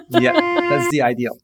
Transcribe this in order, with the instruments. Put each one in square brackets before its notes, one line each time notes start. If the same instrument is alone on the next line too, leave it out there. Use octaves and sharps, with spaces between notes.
[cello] F4